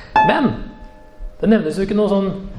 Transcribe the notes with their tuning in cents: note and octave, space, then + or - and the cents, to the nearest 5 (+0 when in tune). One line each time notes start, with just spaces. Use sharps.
A5 -30